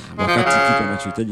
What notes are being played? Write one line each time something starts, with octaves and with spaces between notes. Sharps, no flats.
G#3
F3
F#3
C#3